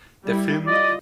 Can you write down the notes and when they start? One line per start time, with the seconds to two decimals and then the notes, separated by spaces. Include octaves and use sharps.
0.24 G3 E4
0.67 F4 D5 D#5